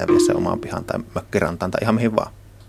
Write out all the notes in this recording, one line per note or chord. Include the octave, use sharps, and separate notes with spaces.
D#4 F4